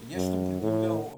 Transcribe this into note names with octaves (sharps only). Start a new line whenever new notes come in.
F#2
A2